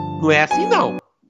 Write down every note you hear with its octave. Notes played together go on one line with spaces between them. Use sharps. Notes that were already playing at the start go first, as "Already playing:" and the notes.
Already playing: G2 D3 F3 A5
F#3 B3 D4 G#5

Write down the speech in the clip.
não é assim não